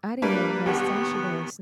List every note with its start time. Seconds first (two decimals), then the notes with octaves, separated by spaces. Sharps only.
0.22 G3 A#3 D4 B4
0.66 D#2 D#3 B3 G4 F#5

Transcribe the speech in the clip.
arī mēs cenšamies